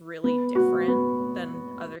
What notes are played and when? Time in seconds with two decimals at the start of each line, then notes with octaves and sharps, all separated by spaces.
0.24 B3
0.55 F#4
0.88 B3